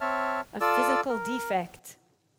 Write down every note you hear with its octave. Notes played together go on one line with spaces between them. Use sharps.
C4 C#5 E5 A5 F6
F4 A4 D5 E6
A#4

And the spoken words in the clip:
a physical defect,